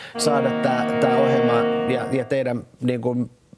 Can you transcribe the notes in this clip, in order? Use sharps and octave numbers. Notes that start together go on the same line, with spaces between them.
C3 D#3 A#3 F#4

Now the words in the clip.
saada tämä ohjelma ja, ja teidän niin kuin,